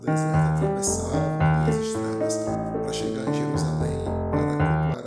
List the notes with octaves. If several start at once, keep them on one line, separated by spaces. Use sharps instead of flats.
D#3
D#2
G3
F1
D#3
D#2
A3
A2
D#4
A1
A3
A2
D3
D#2
F1
F1
D3
D#2